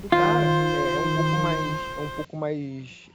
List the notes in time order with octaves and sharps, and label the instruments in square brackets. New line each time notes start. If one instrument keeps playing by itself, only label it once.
[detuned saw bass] D#3 [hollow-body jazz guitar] F4 [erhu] C5